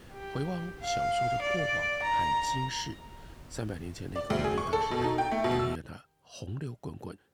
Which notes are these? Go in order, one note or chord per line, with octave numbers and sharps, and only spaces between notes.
G4
F5
D5
A#5
D5
D2
G#4
C#6
A4
B2
D#4
G5
A3
B2
E6